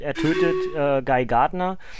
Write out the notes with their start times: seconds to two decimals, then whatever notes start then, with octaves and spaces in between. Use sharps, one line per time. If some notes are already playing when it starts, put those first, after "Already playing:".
0.16 E4
0.24 D#4
0.33 F#4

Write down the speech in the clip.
Er tötet äh, Guy Gardner,